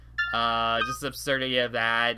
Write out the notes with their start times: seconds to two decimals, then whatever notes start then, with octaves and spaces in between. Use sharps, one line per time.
0.18 F6 A6
0.80 D#6 G6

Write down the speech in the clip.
Uh, just the absurdity of that.